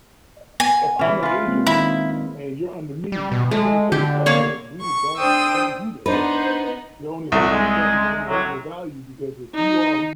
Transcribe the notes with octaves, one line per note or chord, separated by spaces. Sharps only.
B3 G#5
E3 C#4
F4 B4
G#3 A#3 C4
D#3 D#4 E4
G3
B2
G#3 A3
D3 G4
A#3 C#5 F5
C#6
D4 C5 G5 D#6 E6
B3 D4 D#4 B4 C5
C2 A3 F#4
G#3
A2 C3 F#3
D#4